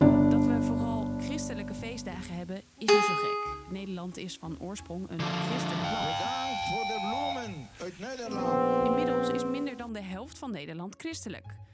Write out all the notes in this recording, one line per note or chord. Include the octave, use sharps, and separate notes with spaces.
G1 D4
G#4
D3 F3
F5 G5
A#1 B3 C4